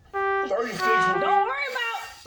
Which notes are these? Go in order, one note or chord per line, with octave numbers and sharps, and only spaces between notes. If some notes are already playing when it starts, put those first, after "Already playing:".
G4
F#4
G4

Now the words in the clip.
36 will Don't be. worry about.